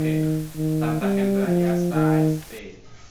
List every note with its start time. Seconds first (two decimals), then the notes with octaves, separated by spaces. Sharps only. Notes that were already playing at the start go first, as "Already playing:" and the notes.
Already playing: D#3
0.56 D#3
1.02 G3
1.47 F3
1.93 D#3